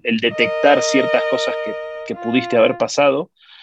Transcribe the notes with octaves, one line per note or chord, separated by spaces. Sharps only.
A#4 D#5
F4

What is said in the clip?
detectar ciertas cosas que, pudiste haber pasado.